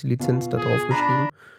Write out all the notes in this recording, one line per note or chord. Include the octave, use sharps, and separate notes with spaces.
B2 F4 F5
G#4
D4 A#5 B5 A#6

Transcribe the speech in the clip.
die Lizenz da drauf geschrieben